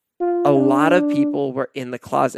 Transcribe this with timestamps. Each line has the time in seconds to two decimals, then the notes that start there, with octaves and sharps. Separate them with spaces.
0.21 F4
0.58 D4
0.95 D4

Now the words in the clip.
a lot of people were in the closet.